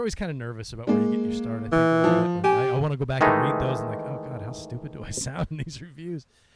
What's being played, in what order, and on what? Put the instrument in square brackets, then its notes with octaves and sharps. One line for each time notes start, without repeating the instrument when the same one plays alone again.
[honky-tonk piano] G#3 A#3
[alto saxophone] E3
[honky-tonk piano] F3
[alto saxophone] G4 [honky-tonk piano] G#5
[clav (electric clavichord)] D#3 E3 G#3 A3 D#4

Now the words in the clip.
always kind of nervous about where you get your start. I think a little bit when I, I want to go back and read those and like, oh god, how stupid do I sound in these reviews?